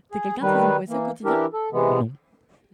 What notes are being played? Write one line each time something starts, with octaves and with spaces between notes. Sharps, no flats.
G#4
D#3 G3 B4
E3 A#3
E3 D4 E4 G4 A#4
A4
C3 E3 G#3 B3